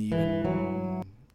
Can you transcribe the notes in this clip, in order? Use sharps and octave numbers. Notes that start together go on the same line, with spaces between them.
E3
F#3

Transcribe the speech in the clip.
even